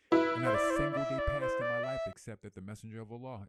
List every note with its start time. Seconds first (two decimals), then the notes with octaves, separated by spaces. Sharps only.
0.11 E4 B4
0.45 C5
0.54 D5
0.70 C5
0.76 D5
0.92 D5
0.97 E5
1.18 D5
1.41 C5
1.61 D5
1.84 E5